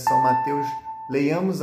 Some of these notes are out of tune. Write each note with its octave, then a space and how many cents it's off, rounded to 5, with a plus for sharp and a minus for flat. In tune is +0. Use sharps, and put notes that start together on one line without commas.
A5 +10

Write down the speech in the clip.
São Mateus, leiamos